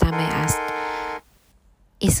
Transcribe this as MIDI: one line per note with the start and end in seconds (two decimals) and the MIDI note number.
0.12 1.17 63
0.12 1.17 69
0.12 1.17 70
0.12 1.17 78
0.12 1.17 80
0.12 1.17 84